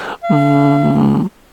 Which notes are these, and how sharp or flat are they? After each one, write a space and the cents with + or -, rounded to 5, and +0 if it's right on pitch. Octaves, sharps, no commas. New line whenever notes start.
F5 -40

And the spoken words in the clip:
うん、